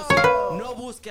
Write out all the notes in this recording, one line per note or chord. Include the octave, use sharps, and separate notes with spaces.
C#5
F5
B4